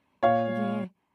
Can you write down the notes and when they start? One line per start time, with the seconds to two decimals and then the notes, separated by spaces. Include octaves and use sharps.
0.23 A#2 C#5 F5